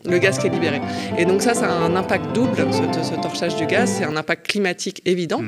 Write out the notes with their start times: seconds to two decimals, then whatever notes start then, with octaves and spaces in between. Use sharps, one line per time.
0.08 C3
0.22 C3 D5
0.37 C3 D5
0.53 B3 G4
0.67 B3
0.82 G2 F4
0.97 G2
1.11 A3
1.26 C4
1.41 B3 G4
1.55 E3 F4
1.70 F2 G4
1.80 A4
1.85 F2 B4
1.99 E2
2.14 D3
2.29 C3
2.44 F3 B4
2.58 C4 G4
2.68 G4
2.73 C3 A4
2.88 C3 F4
3.03 D4
3.17 D4 F4
3.33 D4
3.47 A3
3.62 B2
3.76 G3 G4
3.92 B3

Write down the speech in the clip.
Le gaz qui est libéré. Et donc ça, ça a un impact double, ce, torchage du gaz. C'est un impact climatique évident, hmm.